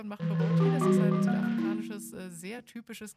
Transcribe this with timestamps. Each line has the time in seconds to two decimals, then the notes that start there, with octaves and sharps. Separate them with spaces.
0.20 E3
0.35 E3 A#4
0.50 E3
0.60 G4
0.65 B3
0.81 G3 F#4
0.97 E3
1.11 G3
1.27 A#3
1.43 A#3
1.58 E4